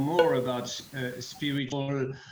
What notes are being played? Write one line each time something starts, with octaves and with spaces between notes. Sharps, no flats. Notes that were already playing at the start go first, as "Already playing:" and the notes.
B4